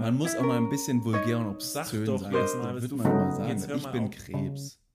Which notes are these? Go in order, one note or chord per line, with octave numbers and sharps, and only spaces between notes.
E4 E5
C#4 A#4
D#4 C#5 D#5
D4 A#4 C5 D#5
C#3 F#3 A3 B3 D#4
C#3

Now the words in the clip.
Man muss auch mal ein bisschen vulgär und obszön Sag doch sein. jetzt das mal, was wird du man für- mal sagen. jetzt hör Ich mal bin auf. Krebs.